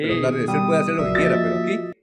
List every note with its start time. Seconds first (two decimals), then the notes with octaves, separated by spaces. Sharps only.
0.09 B2 D#3 G#4
0.48 G3 D#6
0.99 A#1 C#3 F#3 A#4 D5 E5
1.15 F3 A#3 F4 F#4 D#5 D#6 A6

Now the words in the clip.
empelotar. Él puede hacer lo que quiera, pero aquí.